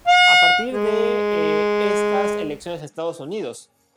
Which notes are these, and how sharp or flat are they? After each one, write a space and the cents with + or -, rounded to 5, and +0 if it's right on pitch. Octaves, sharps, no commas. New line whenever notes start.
F#5 -45
G#3 +0